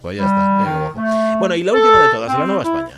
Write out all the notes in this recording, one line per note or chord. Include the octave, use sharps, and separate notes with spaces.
G3
D#3
A3
A4
C4
E4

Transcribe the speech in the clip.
Pues ya está, mira qué guapo. Bueno, y la última de todas, la Nueva España.